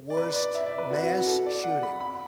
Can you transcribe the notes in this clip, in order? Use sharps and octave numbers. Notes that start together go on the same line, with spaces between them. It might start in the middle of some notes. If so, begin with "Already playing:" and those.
D5
B4
D5
E5
D5
B4
F#4
F#4
F#4
A4
D5
F#5
B5
B5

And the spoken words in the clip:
The worst mass shooting